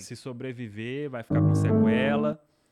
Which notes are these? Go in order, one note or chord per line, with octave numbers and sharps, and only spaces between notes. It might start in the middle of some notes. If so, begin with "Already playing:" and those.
G#1
A3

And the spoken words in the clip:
se sobreviver, vai ficar com sequela.